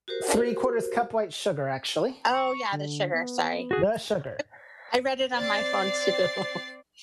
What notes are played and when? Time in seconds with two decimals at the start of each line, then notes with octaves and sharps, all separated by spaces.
0.08 F#4 G4 A#4 C5
2.33 C#6
2.72 D3
3.14 B3
3.71 F#4 G#4 F#5
5.34 C4 D5 A6 C7